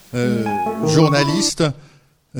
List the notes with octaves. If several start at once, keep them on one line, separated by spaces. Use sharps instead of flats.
G#3
G#5
A3
D#3
C#6
E4
D4